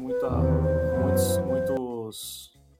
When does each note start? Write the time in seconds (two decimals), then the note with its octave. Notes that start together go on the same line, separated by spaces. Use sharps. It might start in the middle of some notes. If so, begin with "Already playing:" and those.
0.08 B4
0.29 E2 C3 D#3
0.40 C5
0.51 B4
0.62 C5
0.88 F#2 E3 B3
1.48 C5